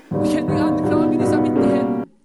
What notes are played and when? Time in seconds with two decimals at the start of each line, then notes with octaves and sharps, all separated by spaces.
0.11 D#2 D3 G3 B3 D#4
0.48 D#2 D3 G3 B3 D#4
0.83 C#2 B2 G3 B3 D#4
1.19 C#2 B2 G3 B3 D#4
1.56 B2 G3 A#3 C#4